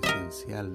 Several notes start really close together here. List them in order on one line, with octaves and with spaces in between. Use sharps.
E5 D#5 A#4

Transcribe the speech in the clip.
esencial